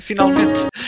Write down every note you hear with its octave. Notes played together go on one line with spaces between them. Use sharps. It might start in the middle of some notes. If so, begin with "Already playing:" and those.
C#4
D#4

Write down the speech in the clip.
Finalmente,